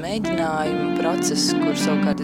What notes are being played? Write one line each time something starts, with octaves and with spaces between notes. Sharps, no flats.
E4
F4
F4
E4
D4
G3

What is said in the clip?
mēģinājuma process, kur savukārt